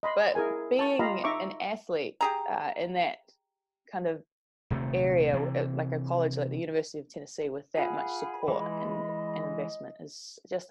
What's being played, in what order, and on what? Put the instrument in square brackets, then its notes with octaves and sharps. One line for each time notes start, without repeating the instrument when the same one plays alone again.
[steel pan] D#5 B5 C6
E4 G#4 A#4 G#5
A5 C#6
F4 G4 D#5 F5 A#5 B5
D#4 E5 A#5 C#6 D6
[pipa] G4 G#4 A#5
[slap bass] D#1 C3 A3
C3 E3
[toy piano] F4 A#4 [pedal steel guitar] G#4 [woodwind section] F5 F#5 [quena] B5
[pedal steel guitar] E3 G#3 [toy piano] G#4 [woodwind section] D#5